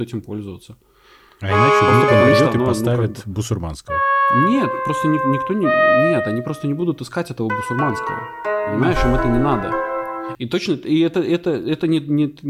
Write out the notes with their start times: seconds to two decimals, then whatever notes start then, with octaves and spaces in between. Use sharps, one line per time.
1.51 G#3 G#4 C#6
2.07 C#5 D5
3.90 C#5
4.55 C5
5.64 D#5
7.50 B4
7.78 A3
8.07 A#4
8.44 G#3
8.82 F#5
8.96 C4
9.18 E4
9.51 E4
9.72 C5